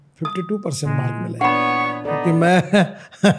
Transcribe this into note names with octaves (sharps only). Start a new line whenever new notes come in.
D#6
A#2 E3 G#3
B3 D4 C#5 F#5 B5 C#6
B3 D#4 A4 D5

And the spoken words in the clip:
52 परसेंट मार्क मिले। क्योंकि मैं